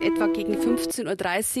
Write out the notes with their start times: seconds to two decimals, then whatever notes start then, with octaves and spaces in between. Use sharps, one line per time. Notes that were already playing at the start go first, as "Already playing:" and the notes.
Already playing: E4
0.17 E3
0.50 C#4
0.59 E4
0.68 F#4